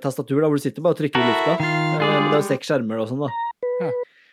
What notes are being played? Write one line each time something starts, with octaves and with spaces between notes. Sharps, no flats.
E4 F#4 A4 A#4 E5
D#3 F4 F5
G3 G#3 F4 G#4 D5
A#5
B4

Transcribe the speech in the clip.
tastatur da, hvor du sitter bare og trykker i lufta. Eh, men det er jo seks skjermer og sånn, da. Ja.